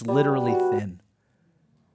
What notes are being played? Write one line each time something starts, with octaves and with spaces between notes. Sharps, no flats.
G3
B3
F#4